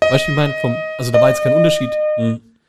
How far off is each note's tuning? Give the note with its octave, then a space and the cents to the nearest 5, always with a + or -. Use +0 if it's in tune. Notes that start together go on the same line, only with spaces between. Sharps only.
D#5 +15
D#5 -35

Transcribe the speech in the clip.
Weißt du, wie ich meine? Vom, also da war jetzt kein Unterschied. Mhm.